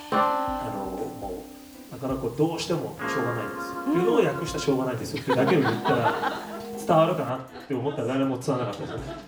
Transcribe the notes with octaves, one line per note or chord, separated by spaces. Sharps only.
C4 D4
F3 G#3 A#3 C#4 F4
G#3 F4 A#4 F#5